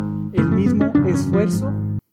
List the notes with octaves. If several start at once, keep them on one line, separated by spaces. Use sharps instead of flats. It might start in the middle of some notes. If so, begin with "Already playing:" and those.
Already playing: G#1 G#2
G#1 F#2 C#3 A3
A3
B3
C#4
G#1 F#2 C#3 D4
C#4
F3
G#1 G#2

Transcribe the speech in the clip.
el mismo esfuerzo